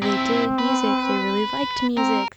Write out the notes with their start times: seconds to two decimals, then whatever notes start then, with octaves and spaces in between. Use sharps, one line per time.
0.02 A#2 C4 E4
0.58 B4
1.97 C4 A#4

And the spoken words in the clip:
They did music. They really liked music.